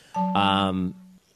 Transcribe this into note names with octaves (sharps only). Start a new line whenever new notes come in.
F#3 A5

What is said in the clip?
Um,